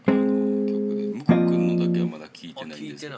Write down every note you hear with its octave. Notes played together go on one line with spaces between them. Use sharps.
G#3 C4
F3 A#3 C4 F4 D5 D#5